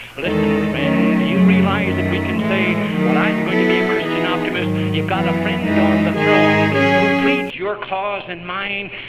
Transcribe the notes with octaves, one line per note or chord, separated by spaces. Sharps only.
E2 D#3 G#3 D#4 A4
D#3 F#3 A3 C#4
F#2 C#3 F#3 A3
F#2 D#3 A3
A2 E3 G#3
D#3 F#3 A3 D#4
F#3 B3 E4 A4
E3 B3 D#4 G#4
G#2 D#3 F#3
F#2 E3 B3
F#2 E3 G#3 D#4
G#2 D#3 G#3 D#4 G#4
F#3 C#4 G#4